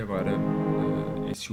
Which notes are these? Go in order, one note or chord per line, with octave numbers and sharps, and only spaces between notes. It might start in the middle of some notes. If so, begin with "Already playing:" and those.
D#3 E3 G#3 C4